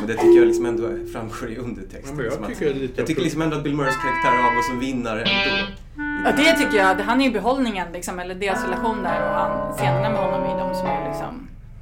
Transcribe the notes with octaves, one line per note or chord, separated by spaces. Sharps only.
F4 G#4 A#4 F#5 G5 A5
A5 C6 E6
E4 B5
G3
D4
A3 B3
D#2 D3 G#3 C4 D4 F4
C3 D4 A#4 E5 G#5 A#5
F#3 F4 G5
D3 E4 G#4 A5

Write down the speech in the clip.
Och det tycker jag liksom ändå framgår i undertexten. Ja, jag liksom, tycker att, jag tycker liksom ändå att Bill Murrays karaktär avgår som vinnare ändå. Ja det liksom. tycker jag. Han är ju behållningen liksom, eller deras relation där och han, scenerna med honom är ju de som är liksom